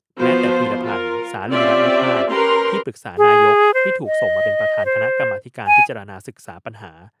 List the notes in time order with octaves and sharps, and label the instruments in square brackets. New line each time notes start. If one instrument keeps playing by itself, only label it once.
[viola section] F3 B3 F4 F#4 C5
F4 A#4
C4 C#4 F4 G4 D5 E5
C#4 G4 A#4 B4 A#5 C6
[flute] G#4
C5
D#5
C5
G#5